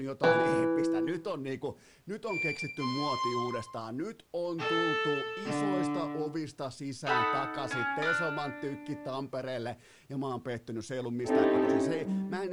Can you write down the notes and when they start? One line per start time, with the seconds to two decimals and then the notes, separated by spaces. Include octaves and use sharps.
0.24 E3
2.30 D7
2.80 C6
4.59 A4
5.45 D3
7.07 D#4 A4 F#5 B5
7.71 C#4
8.02 D4 F6 F#6
11.24 C4 C#4 D#4 E4 G4 A4
11.62 C#4
12.04 G3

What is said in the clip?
jotain eeppistä, nyt on niinku, nyt on keksitty muoti uudestaan, nyt on tultu isoista ovista sisään takaisin Tesoman tykki Tampereelle ja mä oon pettynyt, se ei ollut mistään kotosi. Se ei, mä en